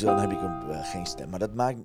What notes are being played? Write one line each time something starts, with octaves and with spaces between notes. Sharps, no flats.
E4 G4 F5 G5 D#6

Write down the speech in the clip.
dan heb ik een, eh, geen stem. Maar dat maakt,